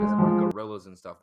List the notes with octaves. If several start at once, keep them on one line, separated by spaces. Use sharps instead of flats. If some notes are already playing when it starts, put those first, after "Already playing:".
Already playing: G#3
F3